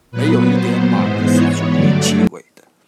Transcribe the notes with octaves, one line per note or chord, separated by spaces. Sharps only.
A#2 F#3 B3 B4
C5
G#2 E3 G#3 B3
C#5
G2 D3 F#3 A3 D5